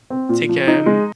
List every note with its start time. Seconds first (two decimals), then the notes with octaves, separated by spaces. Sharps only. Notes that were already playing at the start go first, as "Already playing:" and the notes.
0.10 C4
0.29 A#2
0.49 F3
0.68 D#4
0.86 G#3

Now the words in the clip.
tu sais que euh,